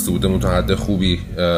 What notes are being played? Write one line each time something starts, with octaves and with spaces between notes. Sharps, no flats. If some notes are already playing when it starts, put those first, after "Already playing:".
Already playing: G#3 B3
B1
B1
A2
F1
F1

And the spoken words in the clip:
بودمون تا حد خوبی